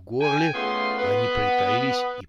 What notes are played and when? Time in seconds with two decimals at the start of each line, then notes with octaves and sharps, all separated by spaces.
0.21 G5 G#5
0.53 C#3 A3 B3 F4 C6
0.98 B3 B4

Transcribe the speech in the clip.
горле, они притаились и